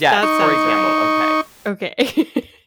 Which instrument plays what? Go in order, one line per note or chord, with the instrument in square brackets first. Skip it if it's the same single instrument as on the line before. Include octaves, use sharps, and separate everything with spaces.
[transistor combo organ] D#4 C#6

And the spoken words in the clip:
Yes, that Corey sounds Gamble. right. Okay. Okay.